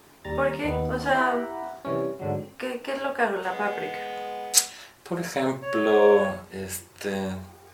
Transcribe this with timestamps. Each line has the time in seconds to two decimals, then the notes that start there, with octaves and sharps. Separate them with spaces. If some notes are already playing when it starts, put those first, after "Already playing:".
0.24 D#2 G3 A#5 A6
0.64 D#2 D#3 B3
1.14 E4 G4 F#5 G5 A#5 B5
1.85 C3 E3 G3 C#4
2.19 G#2 D3 F#3
3.44 G#3 B3
5.62 C#5